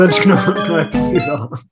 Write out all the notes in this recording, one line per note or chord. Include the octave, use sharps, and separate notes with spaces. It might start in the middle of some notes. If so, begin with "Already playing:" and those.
D#4 G#4
G4 D5 G6
G#3 D5 G6 G#6 D#7
G#1 C#2 G#3 B3 A5
F5 E6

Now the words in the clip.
anos que não, que não é possível.